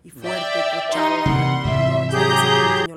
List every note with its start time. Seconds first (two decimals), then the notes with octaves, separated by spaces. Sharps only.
0.21 D5 E5 G5
0.92 G3 D#4 C6
1.26 C3 E3 A#3 F#5
1.65 G#2 C3 E3 E5
2.12 F#3 G4 G#4 A#5 G6